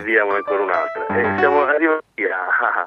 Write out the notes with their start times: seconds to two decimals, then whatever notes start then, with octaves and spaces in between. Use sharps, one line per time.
0.31 D6
0.48 D5
0.74 E5
0.96 A4
1.09 G2
1.24 G2
1.38 F#4